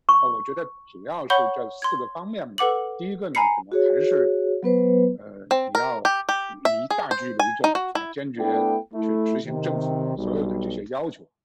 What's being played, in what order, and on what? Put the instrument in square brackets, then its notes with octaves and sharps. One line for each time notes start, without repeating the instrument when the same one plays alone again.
[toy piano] C#6
[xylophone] C#5 F#5 B5 C#6 G6 G7
C6 G#6
A4 B4 F#5 D6 F#7
G#5 A#5 B5 C7 C#7
[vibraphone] F#4 G#4 C#5
F#3 B3 B4 C5
[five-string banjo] C4
A#4
G4
G4
E5
G#4
C5
G#5
D#4
F#4
E4
[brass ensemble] A3 B3 D4 E4 A4 G5
A3 E4
C3 D#3
B1 G3